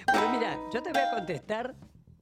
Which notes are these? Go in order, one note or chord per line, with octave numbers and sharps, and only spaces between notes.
G5
D#4 G4 B4 E5 F#5
F5 G5